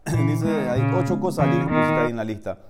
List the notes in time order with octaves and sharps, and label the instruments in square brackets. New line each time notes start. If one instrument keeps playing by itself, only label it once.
[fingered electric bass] A#2 [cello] E3
[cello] D#3 [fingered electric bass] G#3 B3
[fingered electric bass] A#2 [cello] C#3
[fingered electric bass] G#3 B3
[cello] C#3 [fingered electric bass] E3
[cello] D#3 [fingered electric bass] B3